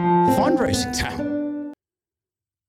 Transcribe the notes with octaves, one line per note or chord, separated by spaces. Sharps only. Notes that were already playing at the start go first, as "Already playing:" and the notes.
Already playing: F3
C4
B3
D4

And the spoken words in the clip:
fundraising down.